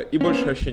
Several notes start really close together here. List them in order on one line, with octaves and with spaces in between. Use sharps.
C#4 C5 A#3 B3